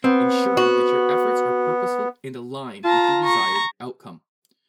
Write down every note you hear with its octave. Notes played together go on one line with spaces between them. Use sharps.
B3 C4
F#4
F4 A5 A#5
A#5 C#6